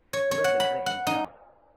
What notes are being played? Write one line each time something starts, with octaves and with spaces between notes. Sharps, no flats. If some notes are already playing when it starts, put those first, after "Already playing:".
C#5
C#5
F#5
B5
F#5
D#4